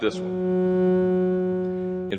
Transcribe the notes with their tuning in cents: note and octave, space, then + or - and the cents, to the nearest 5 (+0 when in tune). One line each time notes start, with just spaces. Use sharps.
F#3 -15